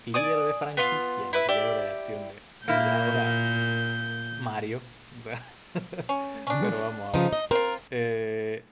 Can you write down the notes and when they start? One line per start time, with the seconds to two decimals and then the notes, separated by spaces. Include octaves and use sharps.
0.14 D5 G#5 D#6
0.77 B3 F4
1.33 E4 B4 E5
1.49 E4 G4 D5
2.68 A#2 A#3 E4 G6
6.09 C#4
6.47 C#4 D4
7.14 C#3 F3 D#4
7.33 D#5
7.51 C4 F4 A#4